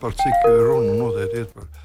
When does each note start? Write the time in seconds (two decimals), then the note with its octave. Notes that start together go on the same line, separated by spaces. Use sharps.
0.19 G5
0.32 F5
0.44 A#4